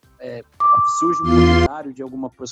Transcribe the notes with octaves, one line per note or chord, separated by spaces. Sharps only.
D6
E2 F4 C6